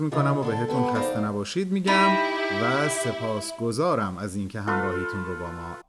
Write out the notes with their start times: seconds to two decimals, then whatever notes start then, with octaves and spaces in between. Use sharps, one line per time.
0.11 F2 C#3 E3 D#4 F4 G#4
0.42 D3 D4 A4
0.68 D3 B3 G4 B4
0.95 E2 E3 D#4 C5 D5 F5
1.87 D#4 E4 G4 A#5 B5
4.68 F4 A4 B4